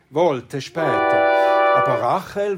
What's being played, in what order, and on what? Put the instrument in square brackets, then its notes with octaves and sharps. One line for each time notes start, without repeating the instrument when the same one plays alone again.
[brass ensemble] E4 F#4 G4 B4 D5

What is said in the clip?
wollte später. Aber Rachel